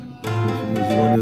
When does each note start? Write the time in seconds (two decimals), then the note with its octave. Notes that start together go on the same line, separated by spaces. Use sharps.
0.24 A2 F4
0.48 C4
0.76 F#4
0.90 G#3 F#4 D5